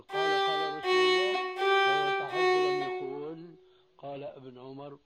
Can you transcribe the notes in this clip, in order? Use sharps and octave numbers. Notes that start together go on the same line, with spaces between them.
G4
F#4
G4
F#4